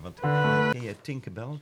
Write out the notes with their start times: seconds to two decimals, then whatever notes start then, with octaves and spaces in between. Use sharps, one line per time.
0.23 D3 B4
0.44 A3